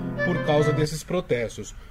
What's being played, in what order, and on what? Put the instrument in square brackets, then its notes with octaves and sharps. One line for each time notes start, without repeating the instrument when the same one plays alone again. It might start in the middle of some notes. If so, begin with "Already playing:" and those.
Already playing: [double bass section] C3 F3 G#3 B3
[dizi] D5
C5
[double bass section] C3 E3 B3 [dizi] D5
[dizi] E5